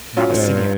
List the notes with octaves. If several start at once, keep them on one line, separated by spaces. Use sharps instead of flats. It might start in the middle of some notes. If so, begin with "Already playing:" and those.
F#3 C#4 F4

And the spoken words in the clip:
abasiniya.